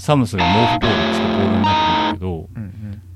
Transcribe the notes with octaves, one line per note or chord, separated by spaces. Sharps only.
D#4 F5 A5 A#5
A3 F4 G4 C#5
A2 D#4 A#5